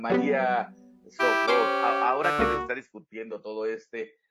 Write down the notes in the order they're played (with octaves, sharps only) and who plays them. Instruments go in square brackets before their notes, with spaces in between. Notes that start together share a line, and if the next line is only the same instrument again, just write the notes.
[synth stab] F#3 G3 B3
[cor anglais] E4 [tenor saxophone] G4
[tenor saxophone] C#4 [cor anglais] G4 [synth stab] C5 D6
[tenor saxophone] D3
[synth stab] C#2 A#3 [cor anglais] F#4